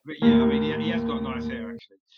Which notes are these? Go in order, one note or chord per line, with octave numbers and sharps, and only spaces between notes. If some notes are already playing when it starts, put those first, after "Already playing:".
D#2 A2 A#3